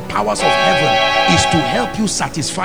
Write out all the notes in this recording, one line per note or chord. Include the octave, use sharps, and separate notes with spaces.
C#5 E5 G5 G#5